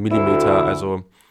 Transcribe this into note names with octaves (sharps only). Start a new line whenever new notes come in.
D2 E4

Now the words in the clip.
Millimeter. Also